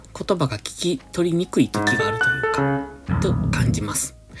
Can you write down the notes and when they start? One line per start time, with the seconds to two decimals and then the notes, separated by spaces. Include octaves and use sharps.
1.74 G#2
1.87 A6
2.00 A4
2.21 F#6
2.43 A4
2.58 C#3
3.09 D#1 B1 F2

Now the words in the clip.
言葉が聞き取りにくい時があるというか、と感じます。